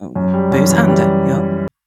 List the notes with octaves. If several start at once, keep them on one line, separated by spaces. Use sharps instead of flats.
F#2
G3
F#2
E3
G3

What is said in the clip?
böse enden, ja.